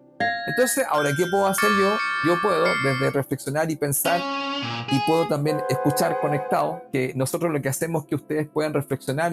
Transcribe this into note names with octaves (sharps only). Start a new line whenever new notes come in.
F5 G#6 A#6
F6 G6
C#6 D6 F6 G#6 A6 C#7
C#7
F6 C7 C#7
C#4
A#2
G#4
G#4 B4 C5 F#5